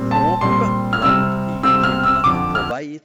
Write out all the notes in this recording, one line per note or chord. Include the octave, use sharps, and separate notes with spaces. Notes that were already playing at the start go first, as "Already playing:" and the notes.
Already playing: A#2 G3 C4
A5
A#2 G3 C4 C6
F6
C3 G3 C4 E6
C3 G3 C4 E6
F6
E6
F2 D3 F3 D6
F6